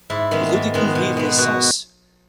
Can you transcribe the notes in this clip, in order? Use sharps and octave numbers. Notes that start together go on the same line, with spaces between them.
G#2 E4
D#3 G#3 B3
G#2
D#3 G#3 B3
B2
G#3 B3
B2 F#4